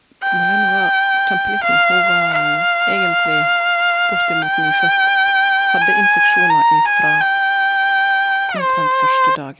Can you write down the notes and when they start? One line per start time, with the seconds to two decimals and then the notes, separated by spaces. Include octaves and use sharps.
0.23 G5
1.63 F5
2.33 F5
4.42 G5
5.81 G#5
6.50 A#5
6.85 G#5
7.21 G5
8.60 C5